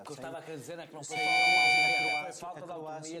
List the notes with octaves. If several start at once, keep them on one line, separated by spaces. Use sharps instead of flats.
F#5 D7